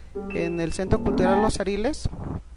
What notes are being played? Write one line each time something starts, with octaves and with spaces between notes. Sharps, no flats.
G3
E7
D#1
F1 C2 A#2 C#4
G5 G#5 A#5 A6